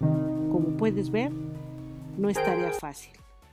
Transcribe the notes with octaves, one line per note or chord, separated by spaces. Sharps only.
C3 D#3 D#4
G#4 A#4 C5 G5 D7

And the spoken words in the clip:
Como puedes ver, no es tarea fácil.